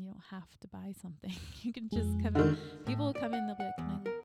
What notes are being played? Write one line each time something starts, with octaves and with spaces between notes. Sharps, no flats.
F2 G#3
D3 D#3
A2
D5
F#5
F#5
E2
A#4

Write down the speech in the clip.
You don't have to buy something. you can just come in. People will come in. They'll be like, "Can I? li-